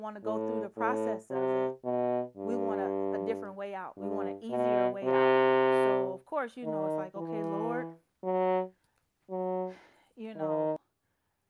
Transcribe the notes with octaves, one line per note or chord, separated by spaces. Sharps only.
A2
A2
C3
B2
G2
G2
B2
C3
D#3
E3
F#3
F#3
D#3